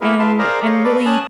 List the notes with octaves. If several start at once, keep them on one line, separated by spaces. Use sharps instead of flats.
A#3 B3 E4 G#4 A#4 B4
B4 E5 F5 A5 C6
G#4 A#4 C5 D5 F5 A#5
C#5 D#5 F5
A4 B4 D5
C#4 G#5 A5 D#6 F#6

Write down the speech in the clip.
and and really